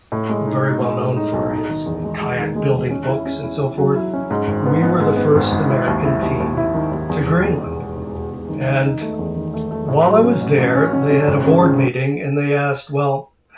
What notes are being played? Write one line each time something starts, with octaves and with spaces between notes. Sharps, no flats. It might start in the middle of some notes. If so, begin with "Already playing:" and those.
A2
G#3
D#4
D#4
G#3
A2
D#4
B1
D#4
D#3
E2
G#3
G#3
D#3
G#3
E2
C#4
E4
C#4
E4
E4
F#3
E4
C#4
G#2
G#1
B3
B3
G#2
B3
G#1
G#1
E4
D#2
E4
D#2
D#2
E4
D#3
D#2
E2
E1
E2
E1
E1
E1
E1
E1
D#3
D#4
D#4
A3
E2
D#3
A3
A3
A2
F#3
C#4
A1
A1
C#4
C#4
C#4
G#1
C#3
C#3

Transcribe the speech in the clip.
very well known for his kayak building books and so forth, we were the first American team to Greenland. And while I was there, they had a board meeting and they asked, well,